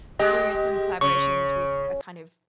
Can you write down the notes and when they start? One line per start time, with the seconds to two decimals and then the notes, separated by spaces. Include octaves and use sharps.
0.19 G#3 G4 D#5
1.01 C#3 C#6